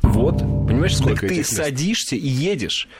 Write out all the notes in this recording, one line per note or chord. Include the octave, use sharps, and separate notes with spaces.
G1 C2 A#2 D3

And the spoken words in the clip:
Вот. Понимаешь, Сколько так ты мест? садишься и едешь.